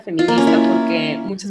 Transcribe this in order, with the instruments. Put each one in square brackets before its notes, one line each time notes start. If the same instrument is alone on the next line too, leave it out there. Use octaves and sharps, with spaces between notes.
[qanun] F4
A#3
C#4
E4